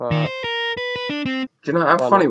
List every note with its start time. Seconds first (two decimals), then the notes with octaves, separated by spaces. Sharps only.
0.11 D#3
0.26 C5
0.44 A#4
0.77 B4
0.96 B4
1.10 D4
1.26 C4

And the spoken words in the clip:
Uh, do you know how Why funny not?